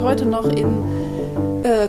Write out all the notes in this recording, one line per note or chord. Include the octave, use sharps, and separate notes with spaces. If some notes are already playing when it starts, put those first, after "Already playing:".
Already playing: G2
A3
A3
D3
G2
G1
G2
D3
G2